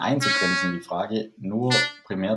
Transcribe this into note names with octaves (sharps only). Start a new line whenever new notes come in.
C#4
D4